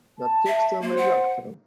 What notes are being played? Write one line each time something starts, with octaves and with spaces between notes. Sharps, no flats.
A5
E5
A#3 C5
F#5